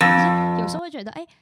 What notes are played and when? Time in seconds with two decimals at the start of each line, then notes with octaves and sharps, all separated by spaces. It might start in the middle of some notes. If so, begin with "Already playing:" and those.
0.01 F2